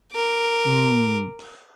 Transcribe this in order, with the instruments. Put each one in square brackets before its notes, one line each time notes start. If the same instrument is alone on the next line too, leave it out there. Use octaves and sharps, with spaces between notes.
[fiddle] A#4 D6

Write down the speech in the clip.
うん、